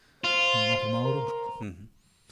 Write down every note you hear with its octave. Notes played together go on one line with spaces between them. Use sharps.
F4 C5
A#4